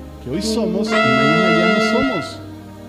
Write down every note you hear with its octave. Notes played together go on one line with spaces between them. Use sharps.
A3
E5 F5